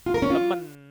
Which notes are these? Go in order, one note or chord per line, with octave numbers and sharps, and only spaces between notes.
F4
A#4
C#4
F4